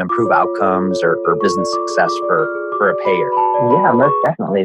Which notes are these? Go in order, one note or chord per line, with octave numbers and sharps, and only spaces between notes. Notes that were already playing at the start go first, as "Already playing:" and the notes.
F4 D6
C#5
F4
A4
F4
C#5
F4
A4
F4 C#6
D5
F4 D6
G#4
F4 D6
D5
F4 F6
G#4
F#4 D6
D5
F#4 B5
B4
B5
F#4 A5
D5
F#4 B5
B4
G#4 C#6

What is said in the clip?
improve outcomes or, or business success for, for a payer. Yeah, most definitely.